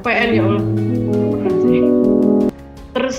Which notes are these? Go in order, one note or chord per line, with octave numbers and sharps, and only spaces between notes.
G#3
A2
A2
G#3
B3
G#3
D4
F#4
B3
D4
G#3
G#3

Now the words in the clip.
UPN ya Allah. Nggak pernah saya. Terus